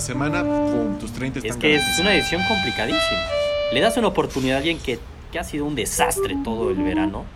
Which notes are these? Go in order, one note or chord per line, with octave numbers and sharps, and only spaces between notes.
D4
G5
G5
E5
D5
B4
G4
C#4
A3
F#4
D4
D#4